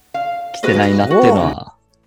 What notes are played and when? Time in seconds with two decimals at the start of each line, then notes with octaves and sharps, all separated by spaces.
0.14 F5
0.63 F#4 B4 D#5
0.98 E4
1.11 F#4
1.39 C#3 F3 D#4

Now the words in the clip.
来てないなっていうのは、